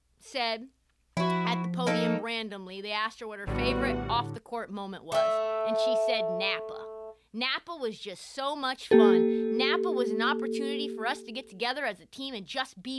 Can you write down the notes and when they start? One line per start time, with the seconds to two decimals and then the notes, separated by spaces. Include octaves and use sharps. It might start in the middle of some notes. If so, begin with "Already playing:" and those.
1.17 F3 E4 F#4
1.87 A#3 D#4 A4
3.47 A#1 A2 D3 G3 B3 F#4 F#5
5.12 A3 E5
8.91 A#3 G4 A4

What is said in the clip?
said at the podium randomly, they asked her what her favorite off the court moment was, and she said Napa. Napa was just so much fun. Napa was an opportunity for us to get together as a team and just be